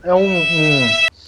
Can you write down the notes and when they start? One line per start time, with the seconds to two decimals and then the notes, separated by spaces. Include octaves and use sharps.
0.23 E5